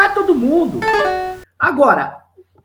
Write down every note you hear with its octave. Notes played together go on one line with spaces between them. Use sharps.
A4
A5
G#4
D5
F#4